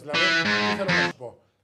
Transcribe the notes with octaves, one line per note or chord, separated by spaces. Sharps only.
E3
G#2
F2